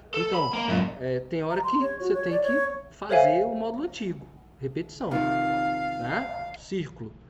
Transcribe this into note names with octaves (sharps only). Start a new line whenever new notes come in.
A4
B5
A#3
F#2 A#2
A#5
C6
C#5
F#4
C#5
D5
C#5
A4 C5 C#5 E5 F5 G#5
C3 D#3 F3 F5